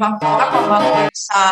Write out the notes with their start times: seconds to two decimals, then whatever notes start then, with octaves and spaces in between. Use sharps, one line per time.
0.21 D3
0.38 C4
0.51 C3 D#4 E4
0.65 D#2
0.79 B2 C#4 D#4
0.93 D3 D#3 G#3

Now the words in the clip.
vam trobar quan vam començar